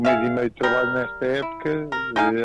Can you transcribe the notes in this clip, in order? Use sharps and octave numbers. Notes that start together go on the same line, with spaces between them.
G#4 E5 F5
G3 A#4
E4
A#4
D#4 G#4 F5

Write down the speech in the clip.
mês e meio de trabalho nesta época, eh,